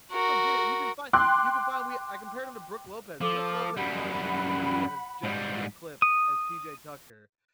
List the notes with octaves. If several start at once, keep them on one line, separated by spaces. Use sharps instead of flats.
F#4 A#4
G5 C6 D6 F#6
F3 A4 D6
F#2 G3 F#5 B5
G#2 G3
D#6